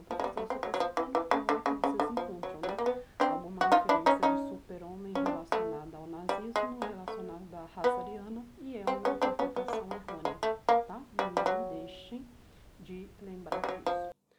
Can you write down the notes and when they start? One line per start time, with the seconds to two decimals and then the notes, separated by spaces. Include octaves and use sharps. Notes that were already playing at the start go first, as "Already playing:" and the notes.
0.11 F3
0.20 G#3
0.24 G3
0.37 A3
0.50 C4
0.63 F#3
0.74 F#3
0.80 F3
0.97 E3
1.15 E3
1.31 C#3
1.49 D3
1.66 C#3
1.84 C#3
2.00 D3
2.17 F3
2.43 F#3
2.63 F#3
2.69 G3
2.78 A#3
2.86 B3
3.20 C4 D4
3.61 F#4
3.72 D#4 F4
3.89 D4 E4
4.06 C#4 D#4
4.23 C#4 D#4
5.15 C#4
5.26 C4 D4
5.52 A3
6.29 G3
6.56 G#3
6.82 G#3
7.08 A3
7.84 B3
8.87 C4
9.05 B3 C#4
9.22 C4 D4
9.39 B3 C#4
9.56 B3
9.68 A#3
9.73 A3
9.91 G#3
10.08 G3
10.25 G#3
10.43 A3
10.69 A#3
11.19 G3
11.37 G3
11.46 F#3
13.52 F#3
13.64 G3
13.69 F#3
13.86 F3